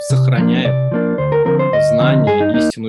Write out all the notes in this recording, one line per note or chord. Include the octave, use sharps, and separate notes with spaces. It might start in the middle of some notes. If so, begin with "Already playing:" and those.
Already playing: D5
C3
F3 A#3 D4
C3 D5
F3 A#3 D4
D2 C5
A#4
D3 F3 C4 A#4
C5
D2 D#5
D3 F3 C4
G2 G#4
D#4
A#3 D#4